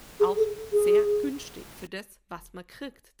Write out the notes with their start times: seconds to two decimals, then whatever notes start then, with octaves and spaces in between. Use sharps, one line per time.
0.20 G#4
0.37 A4
0.73 G#4